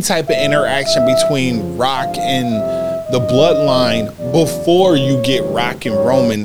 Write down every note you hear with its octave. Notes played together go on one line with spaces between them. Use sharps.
G#1 G2 E3 E5
F#2 D#3 F#3 E5
F2 C#3 F3
G#1 G2 D3 F3 F5
F2 C3 E3 G3 E5
F#2 D#3 G3 D#5
F#1 F2 D3 G3
E2 C#3 F#3 D5
A1 G#2 D#3 C#5
D2 C3 E3 G3
F#2 D#3 G3 C#5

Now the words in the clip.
type of interaction between Rock and the bloodline before you get Rock and Roman